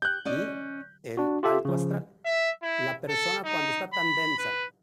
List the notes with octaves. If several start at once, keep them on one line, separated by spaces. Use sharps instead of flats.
G4 F#6 G6
C#4 D5 D#5
D4 F#4
F4 G4 A4 E5
C#3 F3
E5
E4
A4
D#4
B5
B4